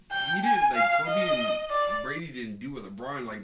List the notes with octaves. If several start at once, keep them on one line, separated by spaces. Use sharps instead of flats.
G5
G#5
F5
D#5
D5